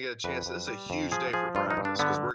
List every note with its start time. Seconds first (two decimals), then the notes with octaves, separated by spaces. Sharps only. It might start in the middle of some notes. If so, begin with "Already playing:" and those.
0.24 F2 B4
0.46 F2
0.67 G3
0.90 F2
1.12 F3 G#4
1.33 F3 G#4
1.55 G2 F4
1.70 D#4
1.77 G2
1.85 D4
1.99 D3 B3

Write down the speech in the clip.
to get a chance. This is a huge day for practice because we're